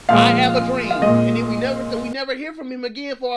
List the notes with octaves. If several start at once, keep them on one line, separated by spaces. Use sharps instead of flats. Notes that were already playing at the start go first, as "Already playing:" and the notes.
A#2 F3 G#3 F5
F5
A#2 G#3 D#5